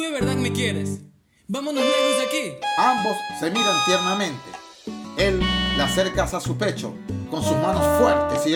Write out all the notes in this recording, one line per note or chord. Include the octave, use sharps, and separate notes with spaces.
G2 D3 G3
C5 D5
G#5
G#5 D#6
B1 F#3 G#3 F#4
D#4
D4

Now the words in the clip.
de verdad me quieres, vámonos lejos de aquí. Ambos se miran tiernamente. Él la acerca a su pecho con sus manos fuertes y